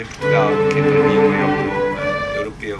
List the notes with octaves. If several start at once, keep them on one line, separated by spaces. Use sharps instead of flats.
D3 G3 C4 B4
A4
G4
B4
D5